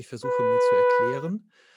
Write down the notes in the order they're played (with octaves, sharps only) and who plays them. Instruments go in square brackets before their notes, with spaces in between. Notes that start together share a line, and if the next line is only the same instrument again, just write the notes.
[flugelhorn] B4